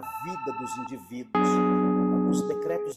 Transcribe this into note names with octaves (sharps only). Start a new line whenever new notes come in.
A5 E6
F#3 B3 D4 G#4